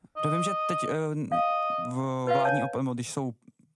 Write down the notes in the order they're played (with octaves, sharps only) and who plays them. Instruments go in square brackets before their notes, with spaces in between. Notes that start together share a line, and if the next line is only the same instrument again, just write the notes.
[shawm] D#5
[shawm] D#5 [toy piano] F5
[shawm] F4 [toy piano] B4 F5
[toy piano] C#5 A5 [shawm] G#5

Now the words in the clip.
Já vím, že teď uh, v vládní, op- když jsou